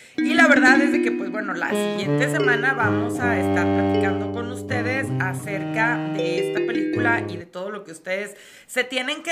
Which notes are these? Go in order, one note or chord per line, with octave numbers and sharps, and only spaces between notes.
B3 D#4
C4
D4
F4
D#4
F4
G#3
D3
G#4
G4
G#2
G2
G#4
G#2
C3
D#3
B4
G4
F4
D#4
G#2 F4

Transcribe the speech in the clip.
Y la verdad es de que, pues bueno, la siguiente semana vamos a estar platicando con ustedes acerca de esta película y de todo lo que ustedes se tienen que